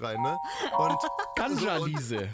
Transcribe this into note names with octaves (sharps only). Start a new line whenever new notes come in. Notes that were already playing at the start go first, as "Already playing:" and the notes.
G5 A#5
C#5 F5 G5 A#5 B5 C#6